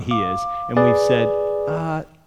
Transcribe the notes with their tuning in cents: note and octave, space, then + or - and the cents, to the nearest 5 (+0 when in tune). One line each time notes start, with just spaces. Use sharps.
F5 +0 D6 +15
G#4 +0 B4 +0 D5 +0